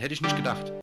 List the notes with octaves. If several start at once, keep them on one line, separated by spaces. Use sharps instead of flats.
D3 G3 G4